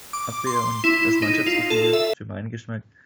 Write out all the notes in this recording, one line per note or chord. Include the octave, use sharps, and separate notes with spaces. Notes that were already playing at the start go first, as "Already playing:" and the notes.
D6
C6
E4
D#4
F4
A4
E5